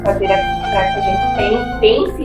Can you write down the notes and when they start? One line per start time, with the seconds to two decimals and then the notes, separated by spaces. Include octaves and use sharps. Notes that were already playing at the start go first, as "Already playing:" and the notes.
0.25 G5
0.63 G5
1.00 G5
1.37 F#5